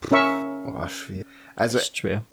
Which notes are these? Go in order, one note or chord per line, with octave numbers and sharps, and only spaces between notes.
C#4 A#4 E5 C#6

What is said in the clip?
Oh, schwer. Also schwer.